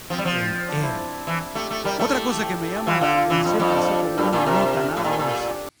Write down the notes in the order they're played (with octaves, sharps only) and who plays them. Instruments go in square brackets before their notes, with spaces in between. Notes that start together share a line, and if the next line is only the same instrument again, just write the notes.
[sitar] F3 [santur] C4
[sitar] G3
F3
[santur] D4
E4
[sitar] E3
[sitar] A3 [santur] G4
[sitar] A3
[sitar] G3 [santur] A#4
[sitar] A3 [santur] A4
[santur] G4
A4
G4
A4
A4
G4
[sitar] E3 [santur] F4
[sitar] D3 [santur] F4
[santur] F4
[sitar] E3 [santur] D4
[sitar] F2 [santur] C4
[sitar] F2 [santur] D4
[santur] D4
G4
A4
[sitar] G2 [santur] A#4
[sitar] A#2
[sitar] C3 [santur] A#4
[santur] G4
A4
[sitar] A2
[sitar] A#2 [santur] A#4
[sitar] A#2 [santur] A4
[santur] G4
D4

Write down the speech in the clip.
en él. Otra cosa que me llama la atención, así como una nota nada más,